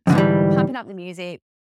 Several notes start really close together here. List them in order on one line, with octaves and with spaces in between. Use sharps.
F2 D3 G#2 E3 G3